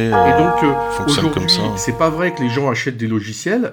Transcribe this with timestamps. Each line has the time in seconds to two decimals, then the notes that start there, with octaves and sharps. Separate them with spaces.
0.12 A#3 G#5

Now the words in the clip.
Euh, et donc euh, aujourd'hui, c'est pas vrai que les gens achètent des logiciels.